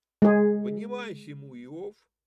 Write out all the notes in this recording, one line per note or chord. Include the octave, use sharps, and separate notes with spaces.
G#3 G#4